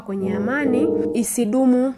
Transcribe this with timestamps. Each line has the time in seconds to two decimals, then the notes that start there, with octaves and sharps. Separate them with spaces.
0.20 G2 B2 G#3
0.61 G2 A#2 G#3 D#4 A4 A#4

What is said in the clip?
kwenye amani isidumu